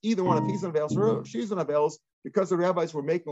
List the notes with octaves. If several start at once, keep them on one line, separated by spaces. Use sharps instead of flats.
C3 D#3 G#3 D#4 A#5
C3 D#3 G#3 D#4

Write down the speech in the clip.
Either one, if he's an avails, her she's an avails, because the rabbis were making